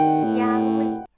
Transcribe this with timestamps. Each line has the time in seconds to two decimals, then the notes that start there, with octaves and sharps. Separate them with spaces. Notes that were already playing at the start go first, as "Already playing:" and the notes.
Already playing: D#3 F#5 G5
0.24 A2